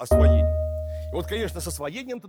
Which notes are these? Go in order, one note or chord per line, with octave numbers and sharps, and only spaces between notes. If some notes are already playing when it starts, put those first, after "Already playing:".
D#2 D#5